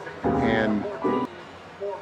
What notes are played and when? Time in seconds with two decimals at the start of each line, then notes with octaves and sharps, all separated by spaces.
0.23 E1 D2 C3 G#3 B3 F5
0.63 E5
1.02 C3 G#3 B3 B5 D6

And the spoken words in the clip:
and